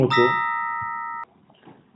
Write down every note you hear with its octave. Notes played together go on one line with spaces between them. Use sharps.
A#5 D#6 E6 A#6 B6